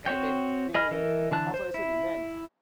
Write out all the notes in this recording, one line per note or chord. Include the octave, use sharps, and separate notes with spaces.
C4 F#4 C#5 G5
G#4 D#5 B5 F6
E3 A4 A#4 D#5
D3 E3 A5 F#6
C5
E4